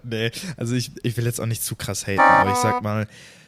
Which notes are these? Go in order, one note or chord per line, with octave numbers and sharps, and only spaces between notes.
C4 C#4 D#4 D5
B3